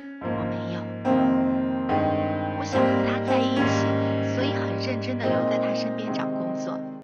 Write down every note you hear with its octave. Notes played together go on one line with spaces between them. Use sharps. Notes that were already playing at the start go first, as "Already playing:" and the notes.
Already playing: C#4
G#2 F3 A#3
F2 C3 D#3 A#3 C4
G2 D#3 G#3
G#2 G3 A#3 C4
C4
G#2 D#3 G3 A#3 C#4
G#2 G3 A#3
A#2 G#3 C4 D#4
C3 D#3 G#3